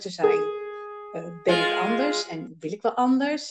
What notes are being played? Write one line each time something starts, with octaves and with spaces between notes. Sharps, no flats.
G#4
G#3 F4